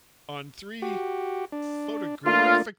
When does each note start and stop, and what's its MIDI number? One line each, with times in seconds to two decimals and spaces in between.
0.82 1.45 66
0.82 1.45 67
1.52 2.15 62
2.26 2.62 57
2.26 2.62 58
2.26 2.62 62
2.26 2.56 65